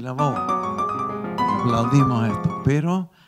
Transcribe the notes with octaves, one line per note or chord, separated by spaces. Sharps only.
B3 D6
F#3 D#6
F#3 D6
G#2 C#6
G#3 D6
D#6
C3 D6
G#3
F3
B3 B5
C6
G3 C#6
C3 D6
B3 D#6
G#3 D6
G#3
F3 C#6
C3
C#6